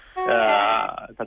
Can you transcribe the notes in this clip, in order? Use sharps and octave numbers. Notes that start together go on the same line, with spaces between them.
F#4
D4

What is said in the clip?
ε, τα